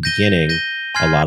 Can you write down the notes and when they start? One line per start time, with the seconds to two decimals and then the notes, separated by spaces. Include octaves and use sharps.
0.03 G6 A#6 D#7 G7
0.49 G6 A#6 D#7 G7
0.95 G#5 C6 F6 G#6 C7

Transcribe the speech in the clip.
beginning, a lot